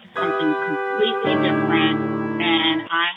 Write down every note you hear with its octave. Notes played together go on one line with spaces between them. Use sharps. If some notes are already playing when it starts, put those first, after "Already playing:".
G4 B4 E5 D#6 G#6
G1 A2 D#4 E4 C#5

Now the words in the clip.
to something completely different and I